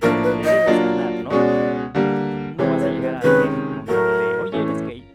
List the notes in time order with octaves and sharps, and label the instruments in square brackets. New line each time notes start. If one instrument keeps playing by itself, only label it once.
[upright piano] A2 F3 A#3 D4 [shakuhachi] A#4
[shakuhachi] B4
D#5
[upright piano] F#3 A#3 D4 F4
[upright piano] B2 G#3 C#4 F#4 [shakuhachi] D5
[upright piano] D3 G3 A#3
[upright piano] C3 E3 G#3 C4 [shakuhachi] C#5
[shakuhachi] C#5
C5
[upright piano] C3 D#3 G#3 C#4 [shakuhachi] B4
[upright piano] A2 F#3 A3 [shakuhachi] A#4
[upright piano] A2 E3 A3 C#4